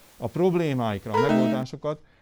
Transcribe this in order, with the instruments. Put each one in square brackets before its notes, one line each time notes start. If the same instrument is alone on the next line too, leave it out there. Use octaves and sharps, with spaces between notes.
[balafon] A4 A#5 [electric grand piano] A#4 B5
[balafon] A3 [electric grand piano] D#4 E5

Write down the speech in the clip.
a problémáikra, a megoldásokat,